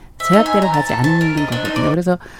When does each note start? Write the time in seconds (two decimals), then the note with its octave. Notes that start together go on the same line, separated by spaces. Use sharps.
0.20 E5
0.33 D#4
0.46 G#5
0.62 A#5
0.74 A5
0.89 A4
1.04 A5
1.21 A#4
1.37 D#5
1.52 D4
1.65 D#4
1.76 D5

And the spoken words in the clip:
제약대로 가지 않는 거거든요. 그래서